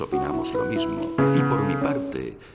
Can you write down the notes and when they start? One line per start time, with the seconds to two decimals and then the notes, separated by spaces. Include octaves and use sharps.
0.13 F#4
0.34 E4
0.55 B4
0.76 E4
0.97 E4
1.18 C#3 B4
1.39 B3
1.61 A4
1.82 C#4